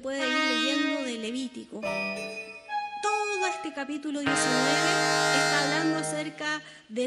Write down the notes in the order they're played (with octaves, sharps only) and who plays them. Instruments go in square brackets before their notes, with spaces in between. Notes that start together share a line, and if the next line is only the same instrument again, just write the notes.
[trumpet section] D#4
[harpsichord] G2 D4 G4 [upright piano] D5 E5 A#5 [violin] D#7
[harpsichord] A4
[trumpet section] G#5
G#5
E5
[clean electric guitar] D#3 [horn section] G#3 F5 [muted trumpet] C4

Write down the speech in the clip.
puede ir leyendo de Levítico, todo este capítulo 19 está hablando acerca de